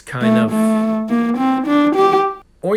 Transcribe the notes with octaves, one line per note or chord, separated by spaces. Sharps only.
A3
A3
A#3
C4
D4
G4